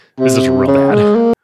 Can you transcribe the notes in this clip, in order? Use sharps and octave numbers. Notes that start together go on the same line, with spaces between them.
C3
C#3
G#3
A#3